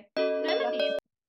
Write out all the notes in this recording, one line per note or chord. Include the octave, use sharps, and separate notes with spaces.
C#4 F#4 A4 D#5
D#5
D5